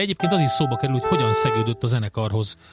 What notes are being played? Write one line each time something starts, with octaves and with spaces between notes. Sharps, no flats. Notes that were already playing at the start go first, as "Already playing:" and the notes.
G4 E5
A4